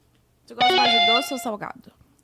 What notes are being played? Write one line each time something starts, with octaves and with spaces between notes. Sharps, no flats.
F#5
F#4
G#5
F5